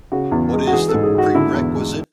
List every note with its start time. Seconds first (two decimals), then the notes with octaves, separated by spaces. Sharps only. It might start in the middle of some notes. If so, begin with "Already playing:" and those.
0.12 C#3 F#4
0.32 E2
0.53 G#3
0.67 F#4
0.73 E3 G#4
0.89 A4
0.94 G#2
1.03 G#4
1.14 G#3 F#4
1.35 D3 E4
1.54 E2
1.75 G#3